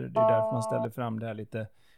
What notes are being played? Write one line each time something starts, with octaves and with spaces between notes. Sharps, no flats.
A3